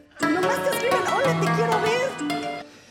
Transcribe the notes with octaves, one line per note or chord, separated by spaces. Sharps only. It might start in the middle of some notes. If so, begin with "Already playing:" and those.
E4
F#3
A#4
F#4
E5
E3
A#3
B3
B4
F5